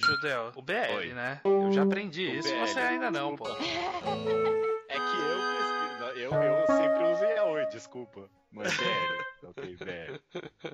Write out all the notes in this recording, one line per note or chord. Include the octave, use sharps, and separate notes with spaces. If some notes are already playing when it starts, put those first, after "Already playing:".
F6
G3
E4
G#4 C#5 F#5
E2 A2 C#5
A4
B3 G#4 D#6 G6
D3 D#5
C#4 C#5
C5